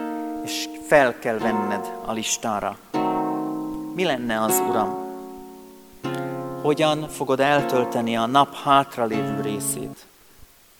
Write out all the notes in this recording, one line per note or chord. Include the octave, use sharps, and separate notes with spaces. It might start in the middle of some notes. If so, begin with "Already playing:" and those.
Already playing: A#3 D#4 A4
F#3 A#3 F4 A4
D#3 F#3 A3 C4
F#3 A3 C#4 F#4
C#3 F3 C4 F4
F3 A#3 C#4 A4
C#3 A3 C#4 A4